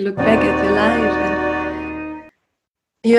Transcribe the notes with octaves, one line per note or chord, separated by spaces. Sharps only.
D#1 C4 D#4 F#4 D5